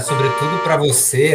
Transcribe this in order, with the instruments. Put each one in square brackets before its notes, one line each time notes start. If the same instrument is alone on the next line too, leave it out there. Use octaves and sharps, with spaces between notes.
[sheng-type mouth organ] A#4 D5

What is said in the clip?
sobretudo para você,